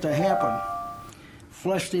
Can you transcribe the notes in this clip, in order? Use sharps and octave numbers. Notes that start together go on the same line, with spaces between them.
D5
G5
F5
D6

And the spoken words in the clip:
to happen. Fleshly